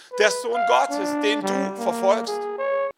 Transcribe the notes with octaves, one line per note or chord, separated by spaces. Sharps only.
B4
F5
D4
G3
A#3
G#4
C#5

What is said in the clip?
der Sohn Gottes, den du verfolgst.